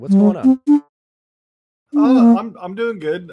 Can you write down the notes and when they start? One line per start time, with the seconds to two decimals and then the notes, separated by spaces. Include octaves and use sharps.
0.09 G3
0.20 G#3
0.44 C4
0.67 D4
1.94 D4
2.06 C4
2.19 A#3